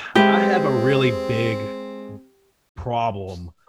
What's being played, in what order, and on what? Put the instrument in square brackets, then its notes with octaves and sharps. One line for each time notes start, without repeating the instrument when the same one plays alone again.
[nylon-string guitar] G#3 B4 E5 [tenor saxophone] C4 [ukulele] G4